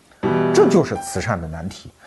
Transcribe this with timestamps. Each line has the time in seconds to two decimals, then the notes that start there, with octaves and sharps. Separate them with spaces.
0.23 B2 E3 G3
0.95 G5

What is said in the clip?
这就是慈善的难题。